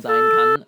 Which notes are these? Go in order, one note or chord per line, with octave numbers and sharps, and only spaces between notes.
A4